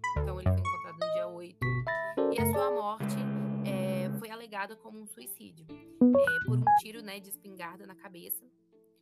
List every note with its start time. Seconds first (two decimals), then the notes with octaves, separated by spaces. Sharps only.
0.04 B5
0.16 D2
0.46 F#2
0.65 C#6
1.01 D#5
1.61 G1 B2 C#6 B6
1.87 E5 B5 A6 A#6
2.17 C#4 F#4 A4 A#4 C5 D5
2.38 F#2 C#3 A3 A#4 A#5 C#7
2.53 G#4 D5 A5
3.00 C#3 G#3 A3
6.01 B3
6.15 C#5
6.27 F#6
6.48 B2
6.67 G#5